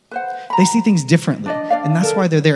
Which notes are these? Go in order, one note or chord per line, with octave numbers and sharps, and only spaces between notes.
B4 C5 F#5
A#5 B5
D4 D5 D#5
D4 D5 F5
A4 A#4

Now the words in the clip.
They see things differently, and that's why they're there.